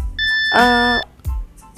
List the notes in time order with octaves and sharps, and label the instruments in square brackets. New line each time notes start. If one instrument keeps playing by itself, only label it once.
[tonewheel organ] A6